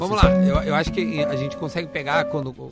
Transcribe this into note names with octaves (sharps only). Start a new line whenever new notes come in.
F#3 C#5
G3
A3
D5
D5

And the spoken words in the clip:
Vamos assim, lá, eu, eu acho que a gente consegue pegar quando.